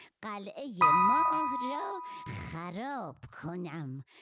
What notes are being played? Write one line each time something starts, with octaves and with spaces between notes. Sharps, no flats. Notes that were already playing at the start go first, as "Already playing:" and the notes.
B5 D#6